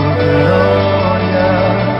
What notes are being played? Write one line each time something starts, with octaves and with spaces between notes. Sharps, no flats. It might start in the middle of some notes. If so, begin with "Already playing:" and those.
B4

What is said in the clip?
gloria.